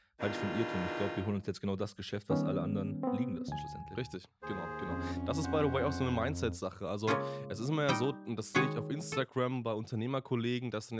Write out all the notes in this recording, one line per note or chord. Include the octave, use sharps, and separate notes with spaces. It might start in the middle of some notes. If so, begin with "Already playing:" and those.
E2 B2 D#3 D4 F4
D#3 G3 B3 C#4
B3 C4
D2 G#5
D#2 G#4 C5
F2 C#4
E2 C5 F#5
C#3 G#3 A#3 C#4 F4
G3 D#4 G5
D#3 G#3 F#4 G#4 C#5
A4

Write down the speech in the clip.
halte ich für ein Irrtum. Ich glaube, wir holen uns jetzt genau das Geschäft, was alle anderen liegen lassen, schlussendlich. Richtig, genau, genau. Das ist, by the way, auch so eine Mindset-Sache. Also, es ist immer ja so, und das sehe ich auf Instagram bei Unternehmerkollegen, dass dann